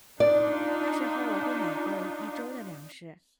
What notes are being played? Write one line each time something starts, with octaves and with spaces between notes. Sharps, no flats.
D4 D#4 F4 D5